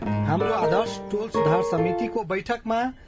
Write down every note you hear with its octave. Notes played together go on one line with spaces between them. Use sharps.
F2 G#2
A4 B4 D5 F#5
D#4 A#4
G3
G#4 A#4 C#5
F4 A4